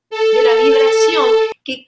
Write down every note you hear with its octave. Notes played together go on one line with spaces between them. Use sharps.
A4